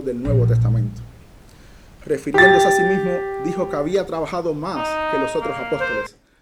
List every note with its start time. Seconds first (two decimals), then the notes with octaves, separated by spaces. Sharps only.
0.25 A#1
2.34 G4 A6
4.76 D#4
5.41 A#3
5.80 C5